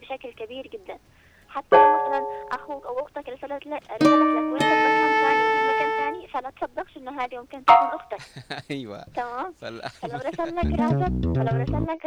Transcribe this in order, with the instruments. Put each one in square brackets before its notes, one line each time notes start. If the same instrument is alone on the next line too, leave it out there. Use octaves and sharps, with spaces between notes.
[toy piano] G#4 C#5 D5 F#5 A5
[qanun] D#4 D5
[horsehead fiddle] A4 [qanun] D#5
[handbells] F5 F#5 A#5 C#6 D#6 E6
[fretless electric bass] D2
A#3
C#3
B1
E2
C3
C3
A1